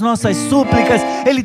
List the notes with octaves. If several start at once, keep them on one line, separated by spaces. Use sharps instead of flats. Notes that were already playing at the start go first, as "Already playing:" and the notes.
A#2 D4
C4 E4 G#4 D5 F5 G#5